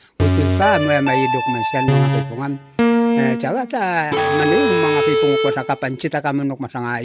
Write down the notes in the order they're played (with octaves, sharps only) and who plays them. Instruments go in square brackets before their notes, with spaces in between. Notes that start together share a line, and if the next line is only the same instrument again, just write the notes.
[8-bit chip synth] F#2
D5
A5
C#3
[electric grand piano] A#3
[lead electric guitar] A4 G5